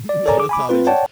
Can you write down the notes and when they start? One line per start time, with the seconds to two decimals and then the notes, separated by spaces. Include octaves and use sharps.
0.09 D5
0.26 A4 A#4 C#5 D5 G#5 A#5
0.38 G#4 D6
0.49 G#5 B5 D6
0.69 C4 F4 B4
0.87 C#5 D5 F#5 G5 A5